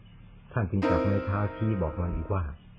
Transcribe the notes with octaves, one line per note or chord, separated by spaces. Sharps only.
C4 D#4 E4 A#4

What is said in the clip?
ท่านจึงจับไม้เท้าชี้บอกมันอีกว่า